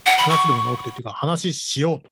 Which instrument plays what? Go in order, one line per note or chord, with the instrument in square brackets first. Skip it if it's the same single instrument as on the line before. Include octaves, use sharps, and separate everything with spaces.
[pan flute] F#5
B5
C#6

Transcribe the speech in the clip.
話することが多くてっていうか、話しようと。